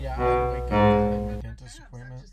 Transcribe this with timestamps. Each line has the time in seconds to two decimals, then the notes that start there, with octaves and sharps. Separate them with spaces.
0.17 B2
0.70 G#2